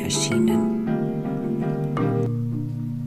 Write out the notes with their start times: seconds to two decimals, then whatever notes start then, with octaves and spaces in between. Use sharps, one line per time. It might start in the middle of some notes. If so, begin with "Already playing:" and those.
Already playing: G3 B3 E4 G#4
0.12 G3 B3 E4 G#4
0.49 G3 B3 E4 G#4
0.86 C3 D#3 G3 A#3
1.24 C3 D#3 G3 A#3
1.61 C3 D#3 G3 A#3
1.97 C3 D#3 G3 A#3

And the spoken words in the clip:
erschienen.